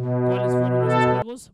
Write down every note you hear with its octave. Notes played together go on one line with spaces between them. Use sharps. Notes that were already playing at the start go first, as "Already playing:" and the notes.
Already playing: B2
A4